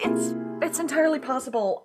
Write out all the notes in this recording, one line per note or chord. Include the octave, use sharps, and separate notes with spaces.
C3 A#3 E4 F4 G#4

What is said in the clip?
it's it's entirely possible